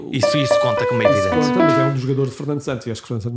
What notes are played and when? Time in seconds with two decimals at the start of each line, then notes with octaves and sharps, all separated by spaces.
0.23 D5
0.51 D5
0.77 B4
1.05 D5
1.32 B3
1.60 E4